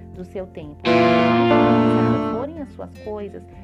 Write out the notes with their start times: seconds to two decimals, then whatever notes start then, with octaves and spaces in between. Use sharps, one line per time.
0.86 A#2 E3 F4
1.51 A3 D4